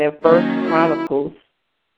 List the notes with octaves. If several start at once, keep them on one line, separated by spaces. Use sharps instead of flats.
D#3 F#3 A#3 C#4 D#4
E4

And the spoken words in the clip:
in First Chronicles